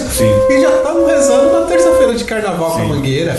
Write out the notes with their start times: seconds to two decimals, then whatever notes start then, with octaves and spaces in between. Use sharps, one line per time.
0.17 C5
0.94 C#5
1.71 C5